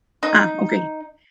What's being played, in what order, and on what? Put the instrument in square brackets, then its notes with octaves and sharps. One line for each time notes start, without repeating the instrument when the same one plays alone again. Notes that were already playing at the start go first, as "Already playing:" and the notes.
[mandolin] D#4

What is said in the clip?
Ah, ok.